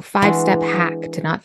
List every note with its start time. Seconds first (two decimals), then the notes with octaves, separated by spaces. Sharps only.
0.22 E3 G#3 D4 F#4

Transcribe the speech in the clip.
five step hack to not